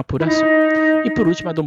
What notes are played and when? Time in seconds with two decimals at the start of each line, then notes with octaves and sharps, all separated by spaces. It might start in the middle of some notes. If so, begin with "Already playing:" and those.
0.19 E4
0.27 D#4